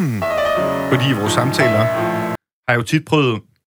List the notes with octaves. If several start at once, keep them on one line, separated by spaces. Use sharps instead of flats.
E2 E5
D#5
D5
D#5
C#3 F#3
A#1
G#2 F3
A#1 E5
A2 F3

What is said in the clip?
fordi i vores samtaler har jeg jo tit prøvet